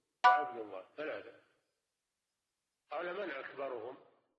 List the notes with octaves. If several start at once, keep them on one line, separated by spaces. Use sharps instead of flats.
F#5 B5 D6 F#6